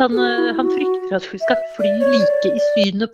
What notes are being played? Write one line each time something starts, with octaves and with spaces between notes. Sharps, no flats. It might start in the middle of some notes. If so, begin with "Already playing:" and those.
A4
F#4
E4
F#4
E5
D5
C#5
D5
D5